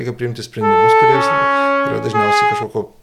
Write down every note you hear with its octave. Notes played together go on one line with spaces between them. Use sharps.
A4
C#4
G#4